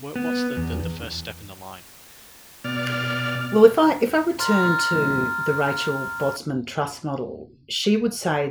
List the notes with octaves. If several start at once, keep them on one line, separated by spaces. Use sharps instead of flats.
B3
E2
B2 D5 F6
A#5 C6 F6 A6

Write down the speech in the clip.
What's the, the, the first step in the line? Well, if I if I return to the Rachel Botsman trust model, she would say